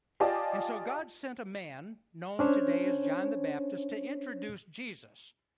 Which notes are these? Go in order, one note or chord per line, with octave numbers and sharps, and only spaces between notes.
F4 G4 D5 D#5 G#5 A5
C#4 D4 C5 C#5